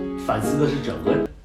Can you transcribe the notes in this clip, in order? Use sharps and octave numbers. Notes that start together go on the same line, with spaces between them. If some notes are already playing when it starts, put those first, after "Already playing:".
Already playing: F#3 C#4 G#4
B2 A#3 D#4 G#4
G#3 B3 E4 G#4